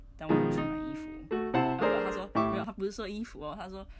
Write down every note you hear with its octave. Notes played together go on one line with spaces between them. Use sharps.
B2 D#3 F3 G#3
D#4
A3 F#4
C3 E4 C5 F#5 A5
A3 D4 G#4 A#4 C5 D5
A2 E4 G4 E5 C#6 D6